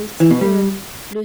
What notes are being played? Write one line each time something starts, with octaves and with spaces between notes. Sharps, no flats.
E3
B2
G3